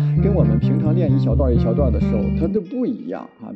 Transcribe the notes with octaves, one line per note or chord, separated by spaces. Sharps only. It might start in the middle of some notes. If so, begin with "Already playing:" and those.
Already playing: D3
D2 F3
D3 F3
C3 G3
C3
C3
D2
C3 F3
D2
D2 G3
D2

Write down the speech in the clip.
跟我们平常练一小段一小段的时候，它都不一样啊。